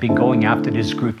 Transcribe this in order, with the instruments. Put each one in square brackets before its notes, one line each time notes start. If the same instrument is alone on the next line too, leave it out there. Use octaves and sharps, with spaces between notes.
[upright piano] D3 A3 C4 E4 A4